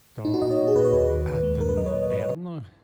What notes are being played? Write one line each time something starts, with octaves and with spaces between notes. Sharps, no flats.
A#2 D#4
F#4
A#2 D#5
C#5
A#2
G#4
A#2 B4
C#5
D#2 B4
D#3
D#2
G#3
A#2 A#4
B4
F#3 D#5
C#5
A#2
D#5
F#3 C#5
B4